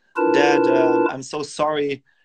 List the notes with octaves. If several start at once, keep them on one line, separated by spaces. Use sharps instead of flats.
D4 E4 F4 A#4 B4 A5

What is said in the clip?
"Dad, um, I'm so sorry